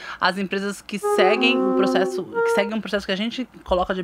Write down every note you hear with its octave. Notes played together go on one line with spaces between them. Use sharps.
G#4
F#4 G#4
C4
A#4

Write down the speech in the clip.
As empresas que seguem o processo, que seguem um processo que a gente coloca de